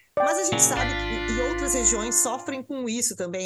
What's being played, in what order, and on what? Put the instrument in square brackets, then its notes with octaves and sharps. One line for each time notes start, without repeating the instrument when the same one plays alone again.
[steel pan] D5 G5
[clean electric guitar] A#2 C#3 F#3
[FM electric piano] G#1 F5 B6 [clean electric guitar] D4 [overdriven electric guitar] F4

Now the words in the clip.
Mas a gente sabe que e outras regiões sofrem com isso também.